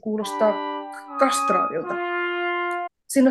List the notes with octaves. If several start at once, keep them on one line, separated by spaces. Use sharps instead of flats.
D4 G4 B5
C#4 D#6
F4